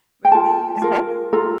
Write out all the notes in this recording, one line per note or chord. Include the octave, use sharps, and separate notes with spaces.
G5
F4 A4 A5
F4 A#4
F4 A4 A#5